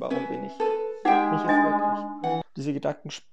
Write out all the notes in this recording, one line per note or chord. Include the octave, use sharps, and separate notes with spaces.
C#4 B4 E5
A4 B4
G#3 D#4 G4 E5 F#5 G5
D4 D#5 G#5
E3 F#5